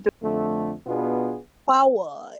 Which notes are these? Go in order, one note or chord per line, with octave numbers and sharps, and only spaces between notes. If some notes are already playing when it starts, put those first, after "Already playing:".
F2 D3 A3
B2 B3 D4 F4 G#4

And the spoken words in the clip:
就花，我